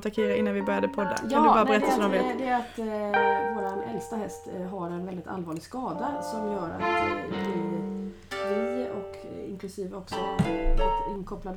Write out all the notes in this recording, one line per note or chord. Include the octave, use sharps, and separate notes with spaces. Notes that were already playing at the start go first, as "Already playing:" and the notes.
B4
C#4 A#5
C#5 A5 F6 F#6 G#6
A4
D4 D#4 F#4 G4 A4 B5
A#4 G5
F3 D4
F4 A4
G3 F4 A4 A#4 C5 F#5
G4 A4 D5 F5
C#4 G4 A4 B5
E4 A4 B4 F5
A4 C#5 A#5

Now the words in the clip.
Takira innan vi började podda. Kan du bara nej, berätta så det, de är att, vet? eh, det är att eh, våran äldsta häst eh, har en väldigt allvarlig skada som gör att eh, vi, vi och eh, inklusive också eh, vet, inkopplad